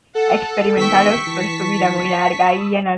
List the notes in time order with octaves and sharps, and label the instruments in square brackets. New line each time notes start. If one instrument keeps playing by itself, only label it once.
[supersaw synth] A4 [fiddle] F#5
[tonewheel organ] D#3 G3 B3 [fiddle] G5 E6 [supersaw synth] C#6 B6
[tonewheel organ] E3 [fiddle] A5
[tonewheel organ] B5 D#6 E6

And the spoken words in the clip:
experimentados por su vida muy larga y llena